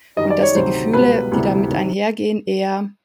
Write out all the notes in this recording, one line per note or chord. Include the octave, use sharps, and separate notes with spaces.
F#2 D#3 G3 D#5
D5
C#5
D2 C3 D#3 F#3 C5
C#2 B2 G3 B4
D2 C3 E3 G3
C3 D#3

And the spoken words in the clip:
und dass die Gefühle, die damit einhergehen, eher